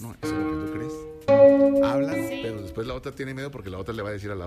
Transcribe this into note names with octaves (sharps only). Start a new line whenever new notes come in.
D#3
C#4
E4